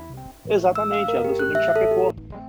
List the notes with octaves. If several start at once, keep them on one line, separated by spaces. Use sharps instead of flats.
E6
F5
A#4
G4
F#6
E5
A4
G4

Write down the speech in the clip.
É. Exatamente, é a torcida de Chapecó.